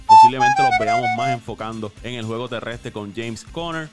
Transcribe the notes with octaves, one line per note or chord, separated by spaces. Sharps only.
A5
G#5
G5
F#5
E5
F5
F#5
F5